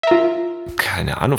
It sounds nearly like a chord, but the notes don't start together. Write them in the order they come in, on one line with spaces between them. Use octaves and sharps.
E5 A#4 F4